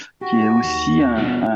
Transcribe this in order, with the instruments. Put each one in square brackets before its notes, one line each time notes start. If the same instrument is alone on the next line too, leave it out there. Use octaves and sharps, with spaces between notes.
[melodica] F#4 [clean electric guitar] G4
[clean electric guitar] D#2
[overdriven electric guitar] G2 B2